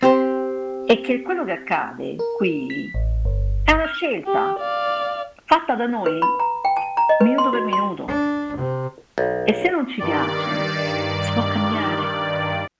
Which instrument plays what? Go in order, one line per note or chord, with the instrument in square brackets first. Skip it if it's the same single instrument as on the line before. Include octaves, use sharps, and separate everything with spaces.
[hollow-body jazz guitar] C4 G4 C5
[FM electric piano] A#4
B6
A1
G1
F6
[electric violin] G4
D5 F5
[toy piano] B4
B5
A#5
G5
A5
A#5
D#5
B4
C6
F#4
C6
[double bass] D4
C3
[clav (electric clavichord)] B1
[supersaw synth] G2 D#3 D5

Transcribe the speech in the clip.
E che quello che accade qui è una scelta fatta da noi minuto per minuto. E se non ci piace, si può cambiare.